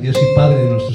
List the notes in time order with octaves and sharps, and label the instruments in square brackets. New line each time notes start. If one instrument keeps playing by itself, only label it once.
[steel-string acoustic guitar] C5